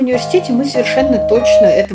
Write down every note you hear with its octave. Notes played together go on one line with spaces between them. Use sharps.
G#2 D#3 F5
G#2 D#3
C#5
G#2 D#3 D#5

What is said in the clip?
университете мы совершенно точно это